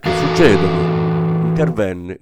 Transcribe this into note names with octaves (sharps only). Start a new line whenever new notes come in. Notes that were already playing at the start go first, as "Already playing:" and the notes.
E3 F#4 A4 D#5 F5 A#5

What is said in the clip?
che succedono. Intervenne